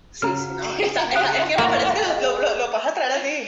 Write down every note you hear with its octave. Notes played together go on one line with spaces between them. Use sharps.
C#3 F#4 A#5 F6
C#3 D#6 F#6
A2 A#3
G#4 D#5 F5